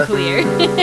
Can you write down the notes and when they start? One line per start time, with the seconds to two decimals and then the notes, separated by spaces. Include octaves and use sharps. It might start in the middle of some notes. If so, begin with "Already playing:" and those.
0.13 C#3
0.44 G3 B3